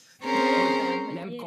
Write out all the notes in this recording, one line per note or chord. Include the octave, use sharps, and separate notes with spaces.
C4 C#4 G#4 A#4 C5